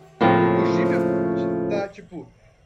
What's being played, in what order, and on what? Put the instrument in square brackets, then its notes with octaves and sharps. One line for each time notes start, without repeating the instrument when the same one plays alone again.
[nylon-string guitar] A2 C#3 F3 A#3 C4